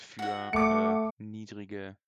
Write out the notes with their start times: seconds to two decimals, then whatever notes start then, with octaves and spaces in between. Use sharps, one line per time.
0.19 F#4 F#5
0.53 A3 D6 C#7